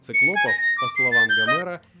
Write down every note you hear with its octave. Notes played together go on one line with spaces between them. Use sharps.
C#7
G#5
A#6
A#6
D6
C7
A6
G6
D#5